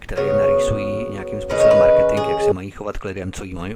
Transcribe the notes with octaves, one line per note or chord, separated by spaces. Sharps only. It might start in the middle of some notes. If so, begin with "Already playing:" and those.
C#3 F#3 B3 C#5
D#3 G#3 C#4 B4
C#5
B4
G#4